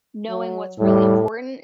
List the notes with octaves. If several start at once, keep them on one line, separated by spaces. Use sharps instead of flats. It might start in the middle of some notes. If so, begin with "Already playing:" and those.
F#3
A2 G3